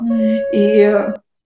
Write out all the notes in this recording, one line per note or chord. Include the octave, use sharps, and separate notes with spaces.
C#5